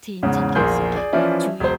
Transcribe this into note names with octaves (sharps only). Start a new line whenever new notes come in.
E2 G#2 C#3
A#1 E2 A#3 G#4 C6 G6
G#4 D5
E3 F3 C#4 E4 D5
E1 C5